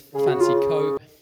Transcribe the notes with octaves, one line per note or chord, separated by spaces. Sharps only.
C#3 G#4
F#4
F4